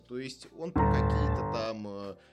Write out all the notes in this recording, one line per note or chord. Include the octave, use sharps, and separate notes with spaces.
G1 D2 A2 A5 A#5